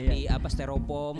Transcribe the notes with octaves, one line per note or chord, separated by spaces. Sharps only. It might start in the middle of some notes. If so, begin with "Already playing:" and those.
E4
D#4
B3
A#3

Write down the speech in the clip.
ya. di apa styrofoam.